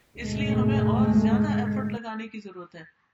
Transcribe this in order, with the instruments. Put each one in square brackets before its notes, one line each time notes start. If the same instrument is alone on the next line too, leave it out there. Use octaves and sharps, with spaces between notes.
[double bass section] D2 G#2 B2 G#3 A3